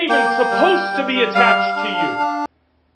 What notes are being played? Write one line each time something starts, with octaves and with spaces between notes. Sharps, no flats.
A#3 G5
A#3
G3
G3
G3
G3
G3 F5
G3
D4
D4
D4